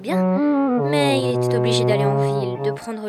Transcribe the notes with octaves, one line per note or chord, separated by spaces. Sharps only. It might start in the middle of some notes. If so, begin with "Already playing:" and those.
F#3
D4
C#4
B3
C#3
D3
C#3
B2
B2
B2
C#3
B2
C#3